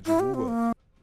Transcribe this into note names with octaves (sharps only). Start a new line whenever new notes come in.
E4
G4
C4
A#3